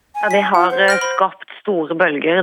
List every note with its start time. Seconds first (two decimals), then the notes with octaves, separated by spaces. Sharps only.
0.15 G#5
0.31 B6
0.55 F4 F#5
0.71 C5
0.88 F6 A#6 D7
1.01 C5 B5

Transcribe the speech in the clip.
Ja, Det har skapt store bølger.